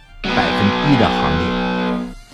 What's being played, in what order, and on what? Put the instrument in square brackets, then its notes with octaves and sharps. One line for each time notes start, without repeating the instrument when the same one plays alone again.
[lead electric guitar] F#3 B3